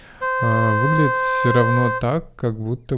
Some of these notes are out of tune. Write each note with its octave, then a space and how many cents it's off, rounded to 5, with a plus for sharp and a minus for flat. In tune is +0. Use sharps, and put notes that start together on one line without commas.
C5 -15